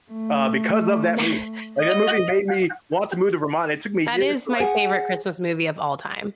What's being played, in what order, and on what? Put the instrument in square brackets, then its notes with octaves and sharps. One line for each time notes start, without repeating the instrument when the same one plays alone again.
[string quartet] A3
D#5
[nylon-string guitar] G#4 [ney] F#5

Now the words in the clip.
uh, because of that movie. Like that movie made me want to move to Vermont. It took me That years is to, my like, favorite Christmas movie of all time.